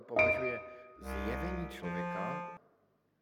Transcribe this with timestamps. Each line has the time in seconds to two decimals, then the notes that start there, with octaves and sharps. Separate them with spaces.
0.16 D#5 D7
0.98 C2
1.83 F3